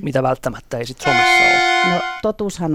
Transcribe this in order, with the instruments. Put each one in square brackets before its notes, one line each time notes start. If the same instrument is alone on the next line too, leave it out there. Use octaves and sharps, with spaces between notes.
[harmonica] F4 F#5